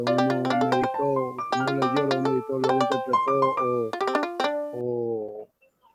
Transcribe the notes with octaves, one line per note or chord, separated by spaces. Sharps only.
F4 D5
G4
F4
C4
D4 F5
A4
C5 G5
C5
A5
C6
D6
G4
F6
F4
C4 D6
D4
F4
A4
A4
C5 G5
D5
C5
C6
D6
C6
D6
F4
G4 D6
C4
D4
F4
C4
D4 D5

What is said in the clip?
uno meditó, primero leyó, luego meditó, luego interpretó o, o,